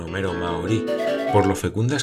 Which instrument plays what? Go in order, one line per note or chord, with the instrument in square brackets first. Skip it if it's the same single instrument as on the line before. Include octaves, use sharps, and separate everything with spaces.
[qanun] F#3
A3 C#4 E4
E3
B3 F#4 A4
[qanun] F#3 [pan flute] D5
[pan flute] E5
[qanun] C#4 G4 C#5 [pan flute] D5
[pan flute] E5
[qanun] D3 [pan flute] F#5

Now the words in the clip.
Homero maorí, por lo fecundas